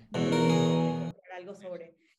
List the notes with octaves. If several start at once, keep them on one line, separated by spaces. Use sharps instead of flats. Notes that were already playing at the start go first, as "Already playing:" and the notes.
E2 B2
A#4
G#4